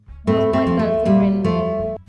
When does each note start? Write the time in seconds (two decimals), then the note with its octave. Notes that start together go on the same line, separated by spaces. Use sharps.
0.27 A2 A3 C4
0.53 A3 C4
0.67 F3
0.79 A3
1.05 A#2 G3
1.44 F3 A3